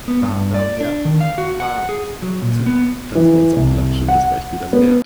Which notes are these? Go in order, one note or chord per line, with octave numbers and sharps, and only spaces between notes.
B3
G2
D5
D4
D#3
F5
F#4
F#5
G#4
F#3
A#2
B3
E3
C2
F#5
B3